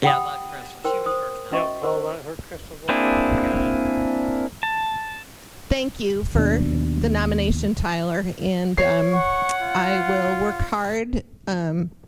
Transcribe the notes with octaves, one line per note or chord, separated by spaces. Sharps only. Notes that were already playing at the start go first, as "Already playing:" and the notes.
G4 F#5 G5 B5 D#6
A#4 C5 G5 C6
C5 D#6
C#4 F#4 D#5 E5 C#6
A#4 C5
A#3 C4 D4 E4 G#4
A5
D#2 B2 C#4 D4
C#5 C7
F#5 C#6
F4